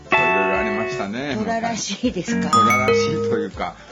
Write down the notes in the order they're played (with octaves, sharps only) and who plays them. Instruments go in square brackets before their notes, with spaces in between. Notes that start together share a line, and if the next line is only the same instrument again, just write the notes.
[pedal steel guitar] F#4 E5 A5
[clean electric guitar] F#2 A#3
[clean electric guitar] G#2 [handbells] D#6
[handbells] C#7
A#4